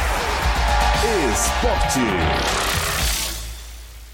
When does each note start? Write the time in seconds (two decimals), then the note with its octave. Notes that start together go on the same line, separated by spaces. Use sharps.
0.12 D5 F5 F#5 G#5 A#5